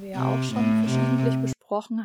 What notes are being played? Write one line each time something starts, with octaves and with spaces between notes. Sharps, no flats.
C3
A2
C3